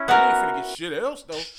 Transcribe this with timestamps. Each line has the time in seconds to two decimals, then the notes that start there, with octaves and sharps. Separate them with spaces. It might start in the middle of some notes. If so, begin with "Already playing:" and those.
Already playing: C#4 E4
0.08 B3 F#4 A#4